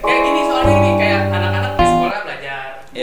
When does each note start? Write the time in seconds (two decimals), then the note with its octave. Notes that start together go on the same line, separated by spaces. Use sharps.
0.03 G#3 E4 D5 C#6
0.64 G2 C#4 D4 G4
1.79 E3 B3 F4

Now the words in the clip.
Kayak gini soalnya gini kayak anak-anak di sekolah belajar, Iya.